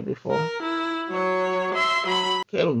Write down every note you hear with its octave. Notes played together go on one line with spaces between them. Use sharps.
A#4
E4
F#3 C#5
E5 C6
F#3 B5